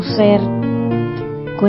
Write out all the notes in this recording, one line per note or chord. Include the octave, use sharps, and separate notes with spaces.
A#2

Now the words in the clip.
ser con